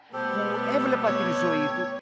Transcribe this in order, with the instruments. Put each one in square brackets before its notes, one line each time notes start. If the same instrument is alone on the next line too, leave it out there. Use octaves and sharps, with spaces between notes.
[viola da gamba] B2 G3 A3 [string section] B3 [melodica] G4 A4 [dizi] C5
[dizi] C#5